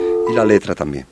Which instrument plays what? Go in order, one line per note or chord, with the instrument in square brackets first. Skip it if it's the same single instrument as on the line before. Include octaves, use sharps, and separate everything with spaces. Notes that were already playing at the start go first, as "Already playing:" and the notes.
Already playing: [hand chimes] C#4 F4 A4
B5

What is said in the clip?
Y la letra también.